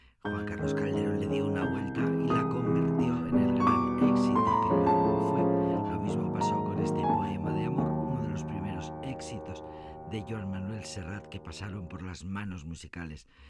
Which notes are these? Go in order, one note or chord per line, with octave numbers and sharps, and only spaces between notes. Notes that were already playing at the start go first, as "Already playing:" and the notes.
G#2 G6
D#3 G#3 C#4
G#2
D#3 G#3 C#4
C2 G6
C3 E3 G#3
C2 D#6
C3 E3 G#3
E2
B2 G3 B3
C#6
E2 D6
B2 G3 B3
A2 C6
B5
A#5
F3 G#3 C#4
A5
A2
F3 G#3 C#4
G#2
D#3 F#3 A#3
G#2 A#5
D#3 F#3 A#3
G#5
D#2 A5
D#3 F#3
D#2